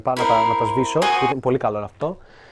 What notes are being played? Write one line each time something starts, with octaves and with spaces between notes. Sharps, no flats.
E4 A#4 C5
F#4 C5 G#5 D#6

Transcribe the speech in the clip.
Να τα, να τα σβήσω, που ήταν πολύ καλό αυτό.